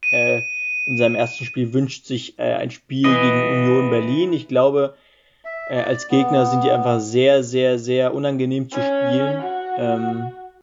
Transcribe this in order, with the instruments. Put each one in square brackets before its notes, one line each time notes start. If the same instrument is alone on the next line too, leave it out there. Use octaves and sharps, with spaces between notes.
[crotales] D#7
[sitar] E3 [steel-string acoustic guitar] B3 [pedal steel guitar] D#5
[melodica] E5
D5
B3
[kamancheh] C#4
F#4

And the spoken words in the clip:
äh, in seinem ersten Spiel wünscht sich äh, ein Spiel gegen Union Berlin. Ich glaube, äh, als Gegner sind die einfach sehr, sehr, sehr unangenehm zu spielen. Ähm,